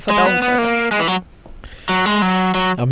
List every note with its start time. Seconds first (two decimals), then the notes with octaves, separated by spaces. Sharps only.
0.09 G#3
0.26 B3
0.42 B3
0.58 A#3
0.91 G#3
1.00 E3
1.08 F#3
1.89 F#3
2.06 G#3
2.22 F#3
2.54 F#3